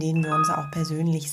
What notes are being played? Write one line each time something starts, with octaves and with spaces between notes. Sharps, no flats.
E7
G#6
D#6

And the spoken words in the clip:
denen wir uns auch persönlich